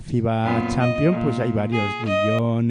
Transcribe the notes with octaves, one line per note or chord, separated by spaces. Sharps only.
F#2 A#2 B3
D#5
A#2
G#4
D#5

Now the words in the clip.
FIBA Champion pues hay varios Dijon